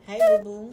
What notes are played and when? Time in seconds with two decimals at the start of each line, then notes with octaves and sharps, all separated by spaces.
0.20 E5
0.27 D#5